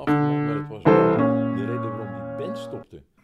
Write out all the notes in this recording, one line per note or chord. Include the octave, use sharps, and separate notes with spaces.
D3
C2 E3 A4 C5
A#2 C#4